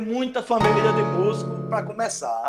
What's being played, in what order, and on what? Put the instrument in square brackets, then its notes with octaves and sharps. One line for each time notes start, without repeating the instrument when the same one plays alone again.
[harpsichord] D2 [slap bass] C#3 F3 [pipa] C#4 A#5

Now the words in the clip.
muita família de músico para começar.